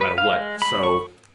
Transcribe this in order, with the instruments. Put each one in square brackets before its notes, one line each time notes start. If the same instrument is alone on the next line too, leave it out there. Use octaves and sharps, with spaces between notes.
[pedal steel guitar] B4
F5
G#3
B5
C#6